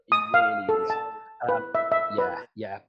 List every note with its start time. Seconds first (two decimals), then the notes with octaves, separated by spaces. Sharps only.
0.12 D#6
0.34 F5
0.69 A4
0.90 A5
1.49 B4
1.75 E5
1.92 E5
2.18 B4